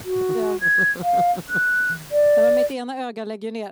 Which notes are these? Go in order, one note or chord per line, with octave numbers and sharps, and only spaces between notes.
F#4
G#6
F5
F#6
D5